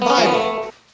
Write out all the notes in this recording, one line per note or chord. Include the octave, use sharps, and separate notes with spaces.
B3
C#4
F3
B3
A3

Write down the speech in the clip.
Bible.